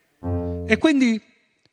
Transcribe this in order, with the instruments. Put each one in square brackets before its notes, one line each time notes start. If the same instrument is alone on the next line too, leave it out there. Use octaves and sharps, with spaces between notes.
[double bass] F2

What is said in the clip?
E quindi